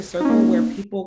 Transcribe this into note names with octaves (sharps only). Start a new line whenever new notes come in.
A#3 C#4 D#4